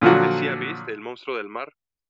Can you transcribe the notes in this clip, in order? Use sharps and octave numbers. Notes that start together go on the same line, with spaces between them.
A#2 D3 F3 F#3 F#4